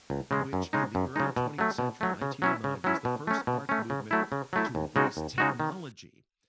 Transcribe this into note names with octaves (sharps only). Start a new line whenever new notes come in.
C#2
C#3 G#3
F#2
C#3 G#3 D#4
F#2
C#3 G#3 D#4
B2
F#3 A3
B2
F#3 A3
C#3
F#3 C#4 E4
C#3
F#3 C#4 E4
B2
A3 C#4
B2
A3 C#4
C#3
F#3 A3 E4
C#3
F#3 A3 E4
D#2
C#3 G#3 D#4 F#4
D#2
C#3 G#3 D#4 F#4
D#3